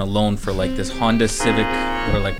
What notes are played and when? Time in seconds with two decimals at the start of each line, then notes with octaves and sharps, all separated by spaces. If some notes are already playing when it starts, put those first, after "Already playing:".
0.59 C4
0.92 G4
1.40 A#2 C4 D#4 G#4
1.91 C#5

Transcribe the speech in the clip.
a loan for like this Honda Civic or like